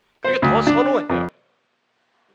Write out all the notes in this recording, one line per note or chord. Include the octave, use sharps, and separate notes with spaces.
C5
D2
D4
F2